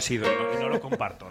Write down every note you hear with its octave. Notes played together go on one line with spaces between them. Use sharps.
A#3 C5 C#5